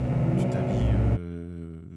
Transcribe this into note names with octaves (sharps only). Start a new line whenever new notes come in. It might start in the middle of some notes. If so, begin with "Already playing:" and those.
Already playing: C#2 B2
E3
F#3
B1 A2